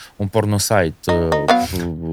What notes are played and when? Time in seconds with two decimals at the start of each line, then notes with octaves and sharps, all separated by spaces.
1.09 D#4
1.32 D#4
1.48 F#3 B3 F5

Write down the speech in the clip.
un porno site uh,